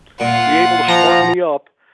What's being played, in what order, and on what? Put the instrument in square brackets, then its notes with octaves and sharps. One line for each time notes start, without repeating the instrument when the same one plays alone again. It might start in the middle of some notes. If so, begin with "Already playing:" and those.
[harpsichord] A#2 [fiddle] F4 F#5
[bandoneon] F3 [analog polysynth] A#5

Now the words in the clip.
be able to smarten me up